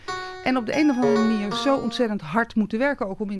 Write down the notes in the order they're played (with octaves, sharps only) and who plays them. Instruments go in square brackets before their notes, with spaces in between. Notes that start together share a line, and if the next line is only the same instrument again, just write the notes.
[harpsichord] F#4
G#5
C#3
F#4
A#3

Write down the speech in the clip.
En op de een of andere manier zo ontzettend hard moeten werken, ook om in